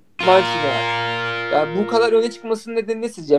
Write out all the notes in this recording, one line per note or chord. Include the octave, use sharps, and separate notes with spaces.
F4 A#4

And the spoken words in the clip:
Mancini var. Yani bu kadar öne çıkmasının nedeni ne sizce?